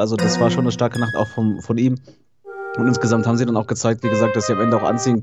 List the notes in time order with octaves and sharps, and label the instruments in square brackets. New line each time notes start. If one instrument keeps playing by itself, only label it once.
[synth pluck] F3 B3 A#5 D#7
G#6
[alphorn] G4 [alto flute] A#4
[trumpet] C5
D#5
G4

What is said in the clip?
Also das war schon eine starke Nacht auch von, von ihm. Und insgesamt haben sie dann auch gezeigt, wie gesagt, dass sie am Ende auch anziehen